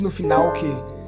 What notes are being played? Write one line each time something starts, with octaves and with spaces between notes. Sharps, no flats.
G#4
C5
D4